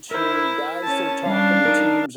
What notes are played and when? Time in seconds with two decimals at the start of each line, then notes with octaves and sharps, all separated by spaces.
0.11 E4 A#4 C5
0.83 C#4 A5
1.26 G3 C#4 D4 F5
1.65 D#4 A#4